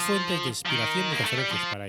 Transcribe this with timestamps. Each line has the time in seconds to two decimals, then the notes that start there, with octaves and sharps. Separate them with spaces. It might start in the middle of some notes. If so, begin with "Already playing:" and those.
Already playing: F3
0.66 F3
0.69 D#3
1.12 A#3
1.24 A3
1.38 G3
1.50 F3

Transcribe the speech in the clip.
fuentes de inspiración y referencias para